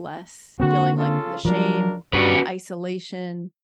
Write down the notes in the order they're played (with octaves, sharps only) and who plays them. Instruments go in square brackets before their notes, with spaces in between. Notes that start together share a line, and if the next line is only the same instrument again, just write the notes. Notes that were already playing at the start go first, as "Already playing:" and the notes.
[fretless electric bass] D3 A#3 C4 [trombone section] F#4
[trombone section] C#3 F4 A4
[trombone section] C#2 D4 A#4 [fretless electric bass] F3 F#3
[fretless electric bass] G2 [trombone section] F#3 G3 [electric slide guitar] C#4 F#4 B4